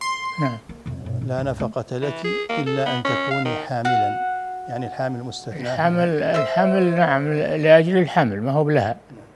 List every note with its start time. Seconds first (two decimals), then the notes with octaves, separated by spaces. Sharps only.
0.01 C6
0.69 A#3
0.86 F2 C3
1.05 G2 B2
1.21 A2
1.38 C#2 G#2
1.60 A3
2.02 E3
2.24 G#4
2.49 A#3
2.67 A4
2.86 B3
3.05 C#4
3.31 F5
3.45 D#3
3.85 F#4 F5 F#5
6.34 C5 E5 E6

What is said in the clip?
نعم. لا نفقة لك إلا أن تكوني حاملا يعني الحامل مستثنى. الحمل الحمل نعم لأجل الحمل ما هو لها